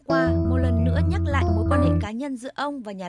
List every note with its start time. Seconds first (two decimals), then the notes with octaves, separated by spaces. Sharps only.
0.10 E3 E4
0.27 F2
0.45 F2
0.62 F2
0.79 E3
0.97 F2
1.13 F2
1.31 F2
1.41 F4
1.48 F2 E4
1.66 F2
1.71 D4 D5
1.83 E3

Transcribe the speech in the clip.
qua một lần nữa nhắc lại mối quan hệ cá nhân giữa ông và nhà